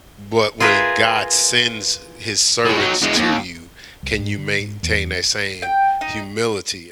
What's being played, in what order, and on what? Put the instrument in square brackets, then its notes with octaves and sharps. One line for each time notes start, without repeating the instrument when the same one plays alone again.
[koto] F4 G#4 A#4 B4 E5
[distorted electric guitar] A2 G#3
F#3 D#4
E2 G#3
D#2
[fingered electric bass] C2
G#2
D3
G#2
E2
[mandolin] G5
D#4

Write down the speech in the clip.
but when God sends His servants to you, can you maintain that same humility?